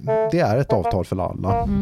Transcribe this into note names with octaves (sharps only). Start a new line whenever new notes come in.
A3
A3
A#3
A#3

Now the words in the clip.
det är ett avtal för alla. Mm.